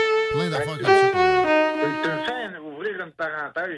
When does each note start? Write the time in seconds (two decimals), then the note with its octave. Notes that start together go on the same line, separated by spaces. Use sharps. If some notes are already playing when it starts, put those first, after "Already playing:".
Already playing: A4
0.85 G4
1.16 F#4
1.47 D#4
1.78 D#4